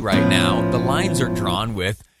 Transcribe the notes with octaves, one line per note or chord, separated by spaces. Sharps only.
A2 F3 B3 C#4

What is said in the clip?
right now, the lines are drawn with